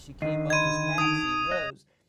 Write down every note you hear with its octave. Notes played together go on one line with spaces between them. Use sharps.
D3 D#3 D#5 C7 D#7
D#5 B5 C6 G#6 D#7
D#4 A5 D#6 D7
D#5 F#6